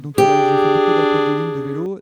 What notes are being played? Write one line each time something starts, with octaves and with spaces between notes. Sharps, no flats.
D4 G4 G#4